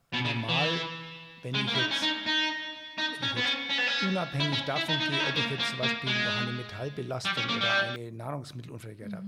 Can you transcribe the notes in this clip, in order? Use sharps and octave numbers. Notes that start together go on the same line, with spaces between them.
B2
C#3
E3
G#3
A#3
E4
D#4
C#4
D#4
D#4
D#4
C#4
B3
C#4
C#4
B3
C#4
E4
C#4
E4
D#4
D#4
E4
D#4
C#4
A#3
A#3
A#3
G#3
G3
C#4
A#3
G3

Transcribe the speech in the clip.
normal, wenn ich jetzt wenn ich jetzt unabhängig davon gehe, ob ich jetzt zum Beispiel noch eine Metallbelastung oder eine Nahrungsmittelunverträglichkeit mhm.